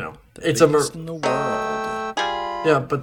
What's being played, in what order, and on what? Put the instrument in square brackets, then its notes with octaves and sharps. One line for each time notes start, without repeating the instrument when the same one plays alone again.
[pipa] F#3 D#5 [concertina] A3 G5 E6
[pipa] G3 G#4 [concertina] F4 B5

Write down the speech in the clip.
know, The it's a in the world. yeah, but